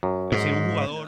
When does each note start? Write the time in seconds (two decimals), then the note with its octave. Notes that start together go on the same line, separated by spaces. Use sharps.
0.03 F#2
0.32 G#2